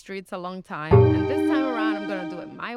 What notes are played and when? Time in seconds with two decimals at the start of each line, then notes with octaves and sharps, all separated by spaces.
0.91 F#2 A#2 D#4 G4 G5 A5